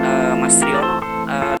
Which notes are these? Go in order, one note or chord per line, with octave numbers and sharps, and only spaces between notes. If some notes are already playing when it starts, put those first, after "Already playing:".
Already playing: E3 A3 C4 F4 A4
G4 A#4
D5
A4 C5
A4 C5
F4 A4